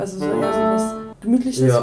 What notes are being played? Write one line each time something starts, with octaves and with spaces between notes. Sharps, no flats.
D3
A#2
A3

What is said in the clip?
Also so eher so was gemütlich ist, ja.